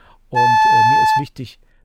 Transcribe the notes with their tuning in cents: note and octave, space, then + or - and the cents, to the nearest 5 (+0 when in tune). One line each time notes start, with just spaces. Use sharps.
A5 -20